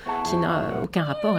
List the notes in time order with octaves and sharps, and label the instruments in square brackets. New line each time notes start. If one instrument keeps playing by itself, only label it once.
[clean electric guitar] B3 G#4 A5 [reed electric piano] E4 F#5 [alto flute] C#6
[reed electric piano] F2 E4 G6 [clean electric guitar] G#4
[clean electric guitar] E5
[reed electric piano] A#2 G3 F#5 [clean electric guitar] A#4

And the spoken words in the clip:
qui n'a aucun rapport.